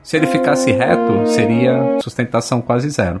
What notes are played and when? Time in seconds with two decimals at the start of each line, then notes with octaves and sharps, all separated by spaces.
0.16 C4 F4
0.85 A#3 F4
1.19 D#4
1.53 A#3 C#4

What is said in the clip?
Se ele ficasse reto, seria sustentação quase zero.